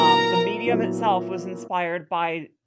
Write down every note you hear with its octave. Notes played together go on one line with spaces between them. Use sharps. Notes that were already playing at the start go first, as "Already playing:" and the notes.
Already playing: A#2 F#3 B3 E4 A#4 A#5
A#2 F#3 B3 E4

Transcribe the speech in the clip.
Um, the medium itself was inspired by